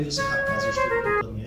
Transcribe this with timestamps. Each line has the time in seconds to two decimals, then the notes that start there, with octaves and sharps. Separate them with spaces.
0.17 C#5
0.46 C#5
0.60 C#5
0.75 C5
0.90 A#4
1.04 G#4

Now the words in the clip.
e você, rapaz, eu estou indo para o caminho